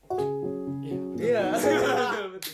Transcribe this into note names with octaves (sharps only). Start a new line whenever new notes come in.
F#4
C#3 G#4
F#3 C#4
C#3
F#3 C#4
A#2
F#3 B3 D#4
A#2 G#4